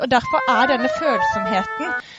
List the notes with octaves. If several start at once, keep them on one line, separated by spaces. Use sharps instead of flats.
C6
C5
F#5
F4
D#5
E5
C#5
A5
E5
A4
A4
B3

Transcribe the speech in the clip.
og Derfor er denne følsomheten